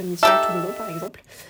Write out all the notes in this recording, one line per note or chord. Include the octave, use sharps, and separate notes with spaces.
D#4 G4 A4 E5